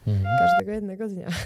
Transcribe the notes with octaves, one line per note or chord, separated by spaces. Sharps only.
F5